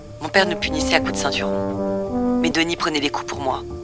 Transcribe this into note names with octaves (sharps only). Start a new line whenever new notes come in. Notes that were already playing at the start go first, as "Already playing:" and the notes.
G#3
C4
G2
G2
G3
B3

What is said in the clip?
mon père nous punissait à coups de ceinturon. Mais Denis prenait les coups pour moi.